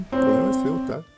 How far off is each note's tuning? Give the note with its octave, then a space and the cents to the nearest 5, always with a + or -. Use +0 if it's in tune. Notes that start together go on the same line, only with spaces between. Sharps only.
C4 +0 C#5 +0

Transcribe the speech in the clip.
o problema é seu, tá?